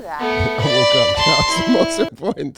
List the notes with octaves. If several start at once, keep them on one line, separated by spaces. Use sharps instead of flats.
A3 B3
D5 B5
A5 C6
E4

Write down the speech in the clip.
that, I woke up. That was the most important